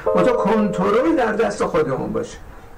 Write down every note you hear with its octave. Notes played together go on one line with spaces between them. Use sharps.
A4 C5 D#5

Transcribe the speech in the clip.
متو کنترل در دست خودمون باشه.